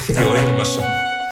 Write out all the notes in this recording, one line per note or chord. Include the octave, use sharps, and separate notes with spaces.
B3 C#4
F#5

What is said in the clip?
ilmassa.